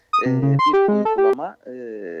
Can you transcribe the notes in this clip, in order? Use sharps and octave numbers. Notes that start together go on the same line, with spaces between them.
D#6
C3
C#3
C6
G4
G#3
A4
G4